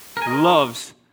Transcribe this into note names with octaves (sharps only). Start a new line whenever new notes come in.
A#4
G#5
D#5
A#4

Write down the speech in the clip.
loves